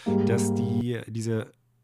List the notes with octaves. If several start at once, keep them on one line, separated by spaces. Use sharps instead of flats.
G#2 G3 A#3